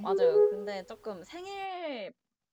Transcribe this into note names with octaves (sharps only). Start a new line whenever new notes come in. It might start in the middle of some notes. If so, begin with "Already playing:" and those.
G4
B4
G#4